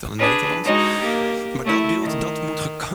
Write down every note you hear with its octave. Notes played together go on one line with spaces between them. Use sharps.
D4 G#4 B4
G#3 D#4 F#4
A#3 G4
A3 E4
D#3